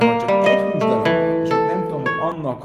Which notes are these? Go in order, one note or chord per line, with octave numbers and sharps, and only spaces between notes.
A#3
G3
D#5
A3
E3
A4
C#5